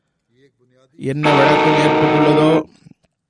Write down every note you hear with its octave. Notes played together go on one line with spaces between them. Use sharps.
D#4 F#4 A4 A#4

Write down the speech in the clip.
என்ன விளக்கம் ஏற்பட்டுள்ளதோ